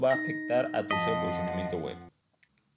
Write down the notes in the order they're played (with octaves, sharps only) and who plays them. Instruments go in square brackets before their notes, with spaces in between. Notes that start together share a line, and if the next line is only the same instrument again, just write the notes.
[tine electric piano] D#4 A#6
[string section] F2 F3 F#5 [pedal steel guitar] D#5 [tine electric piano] A5 B6